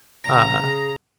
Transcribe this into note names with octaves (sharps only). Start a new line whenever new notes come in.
C#3 A#5 A#6
G#4